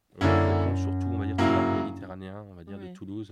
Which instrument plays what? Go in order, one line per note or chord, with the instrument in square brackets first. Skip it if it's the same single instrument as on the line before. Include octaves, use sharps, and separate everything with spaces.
[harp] F#2 [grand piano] D3 A#3 C#4 E4
[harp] G2 [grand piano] C#3 F#3 A#3 E4